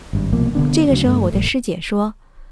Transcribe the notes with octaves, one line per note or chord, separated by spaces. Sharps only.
G#1 G2
C2 B2 F3 A#3
D3 E3 B3 D4
D2 C#3 F3 F#3
G2 A3
A#1